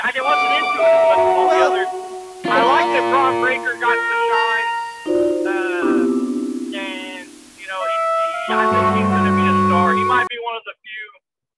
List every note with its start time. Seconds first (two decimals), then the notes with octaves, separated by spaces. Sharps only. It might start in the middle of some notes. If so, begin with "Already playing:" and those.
0.23 F#5 D6
0.80 E5 A#5
1.15 F#4
2.45 F4 A#4
3.87 A#4
4.32 A#5
5.06 D#4 F4 F#4 C5 D5
5.82 B3 C4 D4 E4 G4
7.80 E5
8.33 F5
8.49 A3 F#4
8.71 G2 A4 C5
9.11 F#4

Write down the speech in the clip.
I wasn't into it as much as all Well, the others. I like that Bron Breakker got the shine, uh, and You know, he, he I think he's going to be a star. He might be one of the few